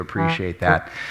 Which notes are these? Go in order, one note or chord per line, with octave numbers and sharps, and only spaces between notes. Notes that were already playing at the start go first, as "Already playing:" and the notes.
E3
D#3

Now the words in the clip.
appreciate that.